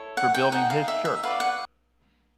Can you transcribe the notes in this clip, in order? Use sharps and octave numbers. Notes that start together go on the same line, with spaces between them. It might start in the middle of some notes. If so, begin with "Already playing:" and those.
Already playing: E4 A4 C#5
F#5
G5
D#4 G#4 C5 D#5 F#5
F5
E5
E5
F#4 B4 D5 F5
F#5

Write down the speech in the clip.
for building his church.